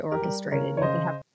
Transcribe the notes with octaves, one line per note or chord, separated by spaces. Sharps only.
G4 A#4
G3
C#3 A#4 C#5
C#5
C#3 C5 D#5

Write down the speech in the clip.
orchestrated. You have to have